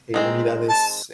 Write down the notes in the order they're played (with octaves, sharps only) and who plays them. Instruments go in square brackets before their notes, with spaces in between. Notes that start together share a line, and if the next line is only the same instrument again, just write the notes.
[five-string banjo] D#3 G#3 C4
[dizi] A5